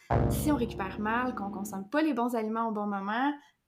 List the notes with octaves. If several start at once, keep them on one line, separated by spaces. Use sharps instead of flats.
G#1 C#2 A#2